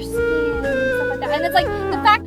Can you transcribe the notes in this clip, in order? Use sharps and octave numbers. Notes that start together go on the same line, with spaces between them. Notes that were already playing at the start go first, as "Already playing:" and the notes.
A#4
C#5
C5
B4
D5
C#5
D5
G#4
G4
C#4